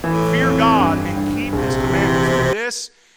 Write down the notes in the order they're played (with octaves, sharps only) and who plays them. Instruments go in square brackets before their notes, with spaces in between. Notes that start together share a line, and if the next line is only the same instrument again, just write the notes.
[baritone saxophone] A2 [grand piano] E3
[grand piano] F2
G2
G2
[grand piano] A#1 [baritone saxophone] C3
[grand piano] E3
B2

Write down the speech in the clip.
Fear God and keep His commandments, for this